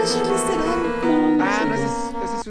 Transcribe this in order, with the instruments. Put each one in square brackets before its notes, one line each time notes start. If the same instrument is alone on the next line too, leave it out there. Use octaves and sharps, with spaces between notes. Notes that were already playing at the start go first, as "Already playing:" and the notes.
Already playing: [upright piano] E3 F3 A#3 [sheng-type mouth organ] A4
[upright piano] B3
[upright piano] A3 [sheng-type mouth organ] F#4
[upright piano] A3
[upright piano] A#3 [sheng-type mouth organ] B4
[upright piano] A#3
[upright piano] B3 [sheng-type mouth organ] A#4
[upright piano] C#4 [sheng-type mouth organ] A#4
[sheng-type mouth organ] A#3
A#3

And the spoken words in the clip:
es Charlize Theron. No, no Ah, no, ese es, ese es